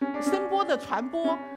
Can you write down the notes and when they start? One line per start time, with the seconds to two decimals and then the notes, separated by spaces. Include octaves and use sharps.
0.01 C#4
0.14 D4
0.26 C#4
1.24 C#4